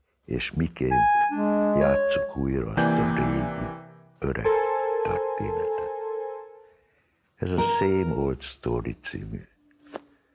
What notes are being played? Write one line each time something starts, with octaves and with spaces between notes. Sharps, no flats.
G#5
G#3 D4
C#5
C3 E3 A#3 D5 G#5 G6
A4 A#4 C5 G#5
A#4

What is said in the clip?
és miként játsszuk újra azt a régi, öreg történetet. Ez a Same Old Story című